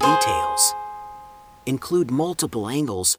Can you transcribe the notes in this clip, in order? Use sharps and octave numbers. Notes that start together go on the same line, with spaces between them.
G#4 C5